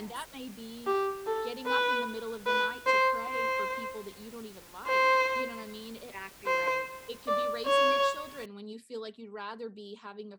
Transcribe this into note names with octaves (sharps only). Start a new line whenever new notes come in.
G4
A4
B4
B4
C5
C5
C5
C5
D5
C#5